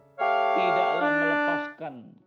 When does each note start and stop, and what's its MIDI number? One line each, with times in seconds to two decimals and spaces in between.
0.19 0.96 57
0.19 0.96 67
0.19 0.96 73
0.19 0.96 77
1.01 1.67 62